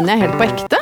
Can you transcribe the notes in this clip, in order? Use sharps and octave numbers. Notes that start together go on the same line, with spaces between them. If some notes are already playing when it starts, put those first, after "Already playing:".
B2 G3
D3
B2